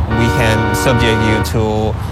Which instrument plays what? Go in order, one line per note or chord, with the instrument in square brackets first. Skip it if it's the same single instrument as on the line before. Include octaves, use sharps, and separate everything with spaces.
[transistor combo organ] D4 F#4 A#4